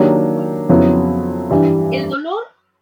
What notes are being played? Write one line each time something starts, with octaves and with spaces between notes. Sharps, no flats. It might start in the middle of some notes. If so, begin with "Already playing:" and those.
Already playing: D#3 F#3 A#3 D4 G4
F2 C#3 F#3 B3 E4
G2 E3 G3